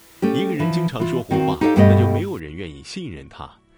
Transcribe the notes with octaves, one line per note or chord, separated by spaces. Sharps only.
A3 C#4 G4
E3 F3
E3 F4
D#3 C4 F#4 F5
D#4 G4 A4 B4 C#5 F5
G2 B2 A3 G4 A4 D#5